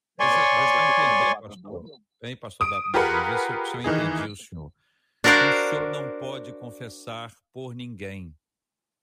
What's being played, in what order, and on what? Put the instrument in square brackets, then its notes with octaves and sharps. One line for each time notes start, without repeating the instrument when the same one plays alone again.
[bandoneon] C#5 D5 G#5 C6 C#6
[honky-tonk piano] D#6 D7
F4 G4 G#4 A#4 B4 F#5
D#3 E3 D#4 G#4
[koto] D4 F#4 A#4 C5 D5 F5